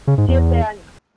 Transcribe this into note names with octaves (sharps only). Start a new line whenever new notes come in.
C#3
G#2
E2